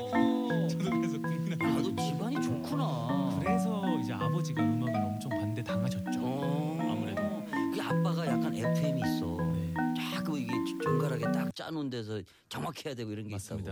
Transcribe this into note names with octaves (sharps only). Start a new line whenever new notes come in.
A#3 C#4 E4
E3
A#3
E4
E3
A#3 C#4 E4
E3 F#5
B3 E4
D#3
F#3 C#4
F#3 F#5
B3 D#4
D#3
A#3 D#4
E5
G#3 F#5
D#4 E5
F#3
B3 D#4
E3
A#3 D#4
G#3 D#5
C#4 E4
E3
A#3 E4
E3 D#5
D#5
B3 D#4
E3
B3 D#4
F#3
C#4 E4
A#4
D#3 G#4
F#3 B3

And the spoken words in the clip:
저도 그래서 국민학교. 야, 너 집안이 좋구나. 그래서 이제 아버지가 음악을 엄청 반대 당하셨죠. 어. 아무래도. 그 아빠가 약간 FM이 있어. 네. 자꾸 이게 정갈하게 딱 짜놓은 데서 정확해야 되고 이런 게 맞습니다.